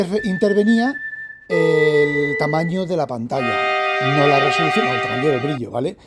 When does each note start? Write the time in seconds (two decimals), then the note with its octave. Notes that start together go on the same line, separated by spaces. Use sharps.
0.18 A6
1.51 A4 A#4 B6
3.36 G4 D#5 F5 F#5